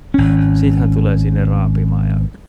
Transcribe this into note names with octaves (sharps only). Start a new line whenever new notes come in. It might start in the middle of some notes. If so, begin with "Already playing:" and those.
G#1 C#4